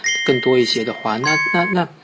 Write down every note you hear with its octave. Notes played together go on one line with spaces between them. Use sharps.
A#6 C7 G7
C6 G#6 C#7